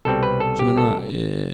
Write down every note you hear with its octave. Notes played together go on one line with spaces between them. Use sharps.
C2 B2 G3 C4 A4
B4
A4
G4
A4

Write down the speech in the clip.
sem er núna e,